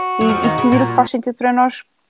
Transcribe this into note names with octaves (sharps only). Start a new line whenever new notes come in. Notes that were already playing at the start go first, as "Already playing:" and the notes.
Already playing: F#4
F#3
F2 F3
D#2 D#3
C#3
A#2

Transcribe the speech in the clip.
E, e decidir o que faz sentido para nós